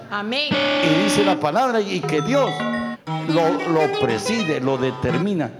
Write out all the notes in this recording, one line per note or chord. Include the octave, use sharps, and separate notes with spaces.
D4 C#5
D#3
E6
G#5
F#5
A#3
A#6
D#3
D4
F#2
F#4
G4
G#4
G3
B4
D#5
A2
E3